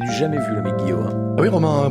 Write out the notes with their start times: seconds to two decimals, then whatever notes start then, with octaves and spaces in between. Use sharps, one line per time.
0.01 G5
0.08 G3 F5
0.30 A2
0.37 E5
0.51 A2
0.65 C5
0.73 G3
0.93 A2
1.16 A2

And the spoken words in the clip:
du jamais vu, le mec Guillaume. Hein. Ah oui, Romain,